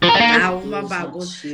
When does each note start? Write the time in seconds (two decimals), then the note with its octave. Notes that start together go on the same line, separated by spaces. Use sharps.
0.03 F3
0.09 A#4
0.15 G3
0.21 A#3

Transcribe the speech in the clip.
Meu tá uma Deus bagunça.